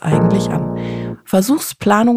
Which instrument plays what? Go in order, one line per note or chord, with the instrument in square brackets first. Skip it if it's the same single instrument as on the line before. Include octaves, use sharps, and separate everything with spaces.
[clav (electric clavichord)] A#1 A#2 G#3 A4